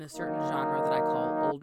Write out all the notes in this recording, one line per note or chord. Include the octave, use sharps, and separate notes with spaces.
D#3 F#3 A#3 D#4